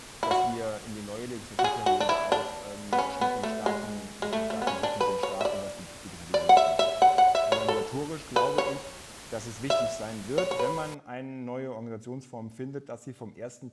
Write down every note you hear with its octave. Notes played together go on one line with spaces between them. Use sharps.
E4
F#4
F#4
G#4
F#4
D4
E4
D4
B3
C#4
B3
A3
G#3
G#3
A3
A3
B3
C#4
D4
B4
C#5
E5
D5
D5
F#5
E5
E5
F#5
F#5
E5
C#5
A4
B4
C#5
E5
C#5
C#5
B4